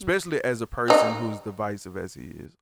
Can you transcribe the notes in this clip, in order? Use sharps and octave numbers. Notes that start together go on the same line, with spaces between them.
G3 D#4